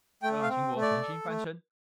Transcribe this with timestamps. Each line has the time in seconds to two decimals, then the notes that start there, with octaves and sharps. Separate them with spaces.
0.23 A3 G5
0.43 F5
0.48 C4
0.75 A3
0.82 D5
1.01 A4
1.27 A3